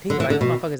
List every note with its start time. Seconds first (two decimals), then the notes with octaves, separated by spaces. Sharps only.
0.10 D3
0.20 E3
0.30 D3
0.41 B2